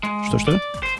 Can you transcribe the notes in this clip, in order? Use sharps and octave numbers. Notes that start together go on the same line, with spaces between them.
G#3
D5
C5